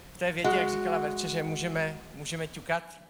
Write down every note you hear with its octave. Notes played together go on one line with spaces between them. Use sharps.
G#3 F#4